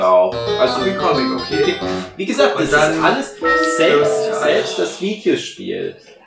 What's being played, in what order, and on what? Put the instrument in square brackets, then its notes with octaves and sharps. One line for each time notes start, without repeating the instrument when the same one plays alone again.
[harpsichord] A#2
G#3
B3
D5
D3
C4
F4
F#5
G4
F#2
[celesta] G#4
E4 B4 E6 A#6
A4 D#5 E5